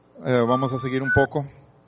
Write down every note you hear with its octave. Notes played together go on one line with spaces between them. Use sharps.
D6
F#6